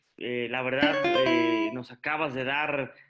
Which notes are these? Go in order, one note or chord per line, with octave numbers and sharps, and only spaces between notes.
D4
C#5
F4
C5
E4